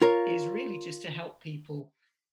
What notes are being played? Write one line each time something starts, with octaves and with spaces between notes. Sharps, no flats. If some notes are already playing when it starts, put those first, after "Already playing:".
F4 A#4 C#5